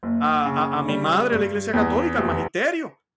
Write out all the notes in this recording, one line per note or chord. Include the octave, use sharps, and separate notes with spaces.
F#1
C#3
G3
G2
E2
F1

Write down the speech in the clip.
a, a, a mi madre, la Iglesia Católica, al magisterio,